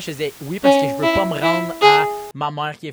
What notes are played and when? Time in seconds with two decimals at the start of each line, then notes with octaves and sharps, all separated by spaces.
0.64 C#4
1.03 E4
1.43 E4
1.82 G#4